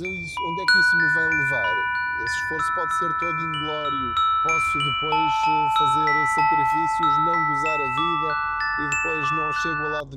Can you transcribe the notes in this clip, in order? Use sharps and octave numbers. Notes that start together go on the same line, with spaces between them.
D7
B5
F#6
A6
D7
B5
F#6
A6
E6
E6
D7
F#7
E6
E6
D7
F#7
A5
A5
E6
B6
A5
A5
E6
B6
E7
D6
F#6
A6
E7
D6
F#6